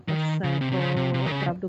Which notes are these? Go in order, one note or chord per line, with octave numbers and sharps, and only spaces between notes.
D#3
C#3
C3
C3
C#3
C3
C3
D#3
C#3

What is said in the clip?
ta se jako opravdu